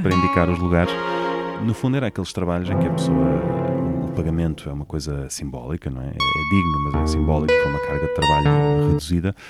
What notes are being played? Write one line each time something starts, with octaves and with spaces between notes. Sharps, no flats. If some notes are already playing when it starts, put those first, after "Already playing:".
C#4
F3 C#4 G#4 A#4
G2 C#3 E3 F3 A3 C4
C#6
D#2
B4
A#5
D3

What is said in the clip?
para indicar os lugares. No fundo, era aqueles trabalhos em que a pessoa, o, o pagamento é uma coisa simbólica, não é? é? é? digno, mas é simbólico para uma carga de trabalho reduzida.